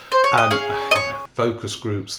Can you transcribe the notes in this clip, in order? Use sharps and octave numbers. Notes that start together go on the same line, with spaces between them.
C5
C#5
D#5
C#4 G#4 F5
D#5
C#5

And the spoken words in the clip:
and uh, you know, focus groups.